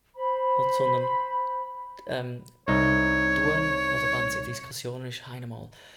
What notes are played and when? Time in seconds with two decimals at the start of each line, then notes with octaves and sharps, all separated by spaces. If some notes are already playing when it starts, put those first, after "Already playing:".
0.16 C5 B5
2.68 C2 D#4 C#5